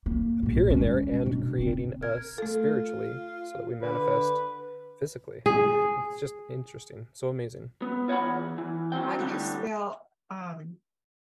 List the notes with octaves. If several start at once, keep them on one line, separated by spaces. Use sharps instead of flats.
A#3
A#1 G#2
G#3 C#4
B2 D4
F#1 C4
A#4 G#6
A3 F4 A4
D3 B4
G#4
B3
F4 C#5 D#5 F#5 B5
E2
E3
F#3 G3 C4 G5
A2 D3 G3 D4 G4